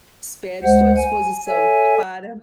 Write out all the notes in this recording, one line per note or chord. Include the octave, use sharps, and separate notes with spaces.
D2 G#3 C5 F#5
G#5
A4 C#5 E5 G#5